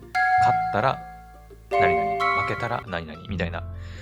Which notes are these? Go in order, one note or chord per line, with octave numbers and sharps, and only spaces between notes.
F#5 F6 G#6 C7
G4 D5 F5 C6 C#7
C6 C#6 E6 F6 B6 C#7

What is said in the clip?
勝ったら、何々、負けたら何々みたいな